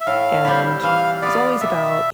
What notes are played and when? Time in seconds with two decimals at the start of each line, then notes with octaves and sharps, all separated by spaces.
0.01 E5
0.06 A2 F5
0.45 G3 C4 E4
0.83 E3 F5
1.22 B3 F4 D5
1.61 B2 E5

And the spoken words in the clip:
And it was always about,